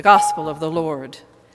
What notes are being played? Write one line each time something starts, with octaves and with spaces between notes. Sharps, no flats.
G#5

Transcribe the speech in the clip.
Gospel of the Lord.